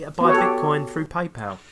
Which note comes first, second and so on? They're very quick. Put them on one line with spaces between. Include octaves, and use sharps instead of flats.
B3 F#4 C#5 A4 G4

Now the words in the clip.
to buy Bitcoin through PayPal